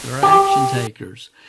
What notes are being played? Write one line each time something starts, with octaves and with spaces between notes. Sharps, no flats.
G4